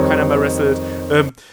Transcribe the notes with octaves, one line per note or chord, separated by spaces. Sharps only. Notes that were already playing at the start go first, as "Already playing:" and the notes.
Already playing: F2 D#3 G3 C4 D#4 C#5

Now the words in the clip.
keiner mehr wrestelt. Ähm,